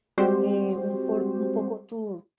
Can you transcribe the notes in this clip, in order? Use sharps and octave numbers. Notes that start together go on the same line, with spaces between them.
G3 G#3 C4 F#4 G4 C5